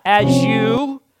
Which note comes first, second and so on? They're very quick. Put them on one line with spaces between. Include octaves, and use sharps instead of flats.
C3 C#4 F3 C4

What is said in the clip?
as you